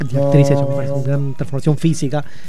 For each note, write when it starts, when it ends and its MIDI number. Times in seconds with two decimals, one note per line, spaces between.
0.12 1.17 49